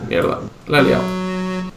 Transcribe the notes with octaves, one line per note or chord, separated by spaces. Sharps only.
F#3